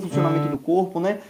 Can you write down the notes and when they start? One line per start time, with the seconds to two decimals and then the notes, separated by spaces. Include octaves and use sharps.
0.11 D3